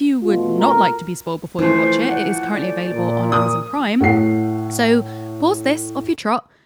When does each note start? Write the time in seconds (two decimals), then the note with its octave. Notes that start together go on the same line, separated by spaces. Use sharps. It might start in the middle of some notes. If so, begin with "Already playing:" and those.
0.21 B2 A3 F4
0.60 A#4
1.59 E3 F3 A3 C5
2.07 F#5
2.53 D5
2.93 A#2
3.32 D#6
4.00 A2 A3 F#5 C7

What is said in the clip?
you would not like to be spoiled before you watch it, it is currently available on Amazon Prime. So pause this off your trot,